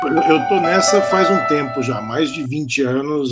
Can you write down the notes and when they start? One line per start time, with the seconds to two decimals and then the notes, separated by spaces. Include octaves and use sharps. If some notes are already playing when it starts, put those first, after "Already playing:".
Already playing: F#5
0.17 G5
0.40 F#5
0.64 E5
0.88 D5
1.11 E5
1.35 E5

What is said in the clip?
Eu, eu tô nessa faz um tempo já, mais de 20 anos.